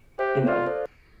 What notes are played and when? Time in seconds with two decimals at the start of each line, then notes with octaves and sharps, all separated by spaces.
0.19 G4 C5 E5
0.47 F4 D5 F5
0.66 A4 C5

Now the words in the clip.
you know,